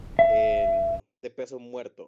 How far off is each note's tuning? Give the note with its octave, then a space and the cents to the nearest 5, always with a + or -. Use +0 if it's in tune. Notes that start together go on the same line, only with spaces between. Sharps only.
E5 +30